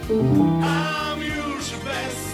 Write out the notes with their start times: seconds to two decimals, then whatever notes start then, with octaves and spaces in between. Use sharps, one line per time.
0.09 A3
0.19 C3
0.29 G2
0.39 E3